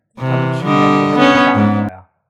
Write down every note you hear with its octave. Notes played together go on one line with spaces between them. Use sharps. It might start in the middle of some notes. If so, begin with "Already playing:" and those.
C3 E3
D3 G3 D#5
B3 C#4
G#2